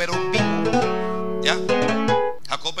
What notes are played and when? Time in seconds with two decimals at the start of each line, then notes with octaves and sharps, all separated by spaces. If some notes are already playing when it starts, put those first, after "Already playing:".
0.12 F#3
0.34 A3
0.38 E3 G#3
0.65 A3
0.73 B3
0.82 F#3 A3
1.69 G#3 B3
1.82 D4
1.88 A3 C#4
2.08 G#4 B4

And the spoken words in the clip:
era un vivo, ¿ya? Jacob